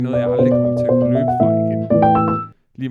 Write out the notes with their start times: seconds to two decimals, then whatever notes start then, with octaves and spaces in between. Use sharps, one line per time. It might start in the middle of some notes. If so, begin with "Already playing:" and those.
Already playing: B2
0.13 D5
0.26 B4
0.39 B2 C5
0.51 D5
0.65 D5
0.77 D5
0.89 B2 C5
1.02 D5
1.15 E5
1.28 F#5
1.40 A2 E3 E5
1.90 A2 E3 D5
2.02 G5
2.15 E6
2.28 E6